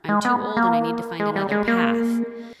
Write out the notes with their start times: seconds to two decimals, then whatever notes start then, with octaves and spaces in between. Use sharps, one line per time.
0.09 G#3
0.25 B3
0.57 A#3
1.20 G#3
1.36 G3
1.52 G#3
1.68 A#3